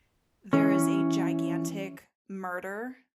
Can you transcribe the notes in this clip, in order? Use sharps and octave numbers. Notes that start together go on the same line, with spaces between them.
E3 C#4